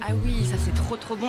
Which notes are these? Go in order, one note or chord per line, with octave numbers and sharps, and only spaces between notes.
G#2
D1
B2
D#2
D#2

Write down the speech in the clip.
Ah oui, ça c'est trop trop bon.